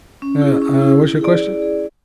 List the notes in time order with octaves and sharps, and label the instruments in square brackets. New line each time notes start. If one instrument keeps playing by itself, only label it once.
[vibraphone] C#4
E4 G#4
C#4
E4 G#4
E4
G#4 D5
E4
G#4 D5